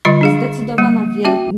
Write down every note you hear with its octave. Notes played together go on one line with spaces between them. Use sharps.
D3 G3 F4 D#5 B5
D4 G#4 F5
G3 A#3
C#4 F#4 E5 G5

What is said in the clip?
zdecydowana, wiel,